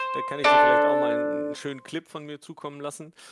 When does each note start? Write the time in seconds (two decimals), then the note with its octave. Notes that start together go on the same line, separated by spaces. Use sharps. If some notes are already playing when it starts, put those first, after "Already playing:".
Already playing: C5
0.44 D4 A4